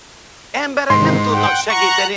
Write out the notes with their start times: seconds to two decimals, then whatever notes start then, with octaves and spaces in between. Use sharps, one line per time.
0.90 G#2 C3 D#3 E3 C6
1.32 F#5 G5
1.70 F#5 A#5 C#6 F#6